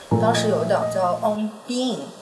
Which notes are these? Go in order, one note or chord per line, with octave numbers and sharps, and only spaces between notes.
A#2 F3 A3 A#4
D#5
E5
D#5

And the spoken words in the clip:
当时有一档叫《On Being》，